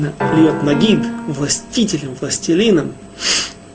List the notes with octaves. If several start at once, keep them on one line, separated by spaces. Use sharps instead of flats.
C2 G3 B4 F5 A5
A#3